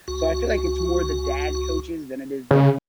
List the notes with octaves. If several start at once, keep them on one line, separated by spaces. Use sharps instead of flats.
C#2 F#4
C#3